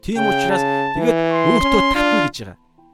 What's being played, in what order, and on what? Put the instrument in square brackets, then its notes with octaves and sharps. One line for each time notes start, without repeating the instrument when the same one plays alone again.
[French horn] C#3 [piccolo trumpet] G5
[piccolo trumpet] A5
[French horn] E3
[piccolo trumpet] C6
[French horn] C#4
[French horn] D4 [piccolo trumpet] F4